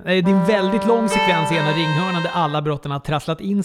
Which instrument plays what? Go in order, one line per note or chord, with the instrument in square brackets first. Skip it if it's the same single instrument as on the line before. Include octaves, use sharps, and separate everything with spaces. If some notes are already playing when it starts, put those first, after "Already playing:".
[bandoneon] G3
[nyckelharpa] A4
C5 A#5